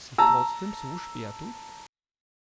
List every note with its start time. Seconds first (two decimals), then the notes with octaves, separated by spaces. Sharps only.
0.18 A5 A#5 E6